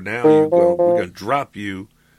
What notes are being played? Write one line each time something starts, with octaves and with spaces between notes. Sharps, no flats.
D#3
F3
F3